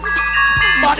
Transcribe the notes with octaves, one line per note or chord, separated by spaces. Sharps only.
D6 G#6 B6
D6 D#7
C#6 G#6 A#6 F7
D6 A6 C7 D#7 F#7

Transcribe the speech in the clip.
But